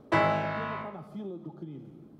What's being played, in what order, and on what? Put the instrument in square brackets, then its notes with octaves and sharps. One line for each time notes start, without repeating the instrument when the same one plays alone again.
[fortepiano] G#1 E3 E4 E5